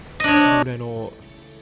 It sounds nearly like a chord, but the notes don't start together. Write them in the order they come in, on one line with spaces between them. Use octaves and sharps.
D#5 D4 C#5